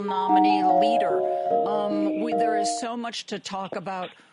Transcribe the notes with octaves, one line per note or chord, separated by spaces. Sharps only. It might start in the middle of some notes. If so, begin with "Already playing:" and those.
Already playing: G#4
A#5
D#4 F#5
G#5
F#5
C#5 F5
D#5
F#4
F5
F5
A#4 D#5
D#4
A#4 F5